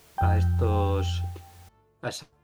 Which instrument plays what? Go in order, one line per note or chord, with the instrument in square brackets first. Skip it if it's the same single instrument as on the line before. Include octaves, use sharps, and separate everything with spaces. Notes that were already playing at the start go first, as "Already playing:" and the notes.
[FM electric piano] F2 G5